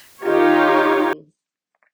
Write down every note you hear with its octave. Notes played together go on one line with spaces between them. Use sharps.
D#4 F4 G4 C#5